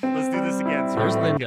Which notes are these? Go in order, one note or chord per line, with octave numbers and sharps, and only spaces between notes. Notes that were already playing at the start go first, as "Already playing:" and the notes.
C4
G3
E4
A2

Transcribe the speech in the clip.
Let's do this again so There's everyone Linda.